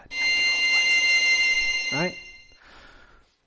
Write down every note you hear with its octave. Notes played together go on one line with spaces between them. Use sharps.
C7 F7